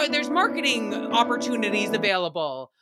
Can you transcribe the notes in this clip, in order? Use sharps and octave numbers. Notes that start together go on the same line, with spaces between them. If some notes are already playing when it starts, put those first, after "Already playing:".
Already playing: C#4 E4
B3 D4
C#4 E4
C#4
B3 D4
B3 D4
A3 C#4
B3 D4
C#4 E4
B3 D4
A3 C#4
G#3 B3
E3 G#3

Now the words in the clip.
There's marketing opportunities available.